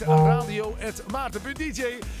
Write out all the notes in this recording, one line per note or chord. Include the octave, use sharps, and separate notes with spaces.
D#3